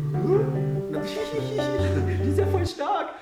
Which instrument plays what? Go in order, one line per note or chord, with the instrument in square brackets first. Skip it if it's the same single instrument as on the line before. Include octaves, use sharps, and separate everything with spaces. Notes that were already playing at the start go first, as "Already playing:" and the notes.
Already playing: [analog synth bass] D3
[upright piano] D2
C3
G3
G3
D4
D4
C3
D4
[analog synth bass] F#2 [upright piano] G3
[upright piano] D2
G3
D4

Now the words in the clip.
und dann, die ist ja voll stark.